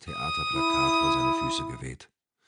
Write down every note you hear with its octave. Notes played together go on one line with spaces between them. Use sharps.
D#6
E4